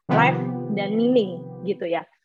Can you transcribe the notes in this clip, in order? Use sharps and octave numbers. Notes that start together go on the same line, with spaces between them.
C3 D#3 F3 B3 C4 G4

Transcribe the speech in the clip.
life dan meaning gitu ya.